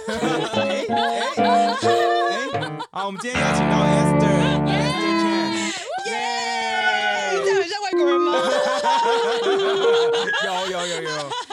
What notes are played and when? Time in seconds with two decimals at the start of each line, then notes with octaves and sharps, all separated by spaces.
0.21 D3 D#3 B3 D4 E4
0.53 G#3 C#4 E5
0.89 A#3 G#5
1.37 G#3 A#3 D4 B4 F5 F#5
1.82 E4 F4 A4 A#4 E5
2.53 D#2 D3 D#3
3.35 D2 F3 D4
4.94 G#3 E4
6.76 F#5
7.30 G4
7.93 F4
8.11 D#6
8.34 C5
8.52 D5
8.86 A#5
9.06 A#4
9.46 G4
9.84 A#4
10.27 G#6